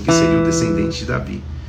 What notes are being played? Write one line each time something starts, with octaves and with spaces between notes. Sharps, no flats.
E3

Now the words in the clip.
que seria o descendente de Davi.